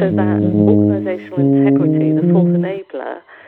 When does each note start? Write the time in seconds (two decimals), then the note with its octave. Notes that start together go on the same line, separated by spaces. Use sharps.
0.11 G#2
0.53 G#2
1.37 C#3
1.80 D#3
2.22 F3